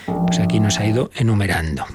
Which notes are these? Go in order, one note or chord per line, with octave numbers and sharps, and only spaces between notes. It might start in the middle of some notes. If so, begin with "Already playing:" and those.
A#1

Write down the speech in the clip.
Pues aquí nos ha ido enumerando.